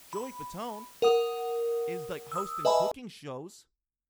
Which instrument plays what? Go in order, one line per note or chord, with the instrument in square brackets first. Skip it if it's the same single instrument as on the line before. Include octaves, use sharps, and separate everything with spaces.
[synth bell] B5
A#4 F#5 D#6
D#6 E6
B4 D#5 E5 G#5 A5 B5